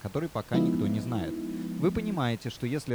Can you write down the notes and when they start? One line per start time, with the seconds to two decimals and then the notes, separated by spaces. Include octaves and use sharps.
0.54 F3 G#3 B3 D#4 E4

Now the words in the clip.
которой пока никто не знает. Вы понимаете, что если